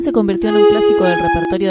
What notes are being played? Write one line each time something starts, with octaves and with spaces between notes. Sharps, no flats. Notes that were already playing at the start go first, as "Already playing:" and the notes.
G#4
G#5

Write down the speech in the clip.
se convirtió en un clásico del repertorio